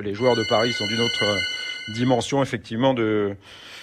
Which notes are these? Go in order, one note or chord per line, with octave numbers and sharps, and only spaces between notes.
F#6 C7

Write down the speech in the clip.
les joueurs de Paris sont d'une autre dimension, effectivement, de, euh,